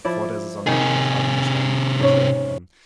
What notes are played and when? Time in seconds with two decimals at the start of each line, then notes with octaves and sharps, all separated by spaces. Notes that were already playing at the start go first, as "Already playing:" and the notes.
0.05 F3 E4 D5
0.67 C3 D#3 G#4
2.00 G#2 C#4